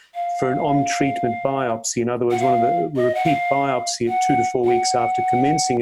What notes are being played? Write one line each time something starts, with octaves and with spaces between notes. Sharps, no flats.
F5
F#5
F5
D#5
F#5
F5
F#5
F#5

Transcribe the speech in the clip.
for an on treatment biopsy. In other words, one of the repeat biopsy at two to four weeks after commencing